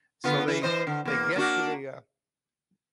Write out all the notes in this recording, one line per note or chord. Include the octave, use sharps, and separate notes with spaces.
D3 B3 F4
E3 E4
E3 C5 D#5
D3
E2 A#3
A#3 D4 F#4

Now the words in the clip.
So they they get to the uh,